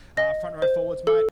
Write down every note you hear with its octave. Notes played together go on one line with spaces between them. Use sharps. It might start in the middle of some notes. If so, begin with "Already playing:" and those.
D#5 A#6
C5
A4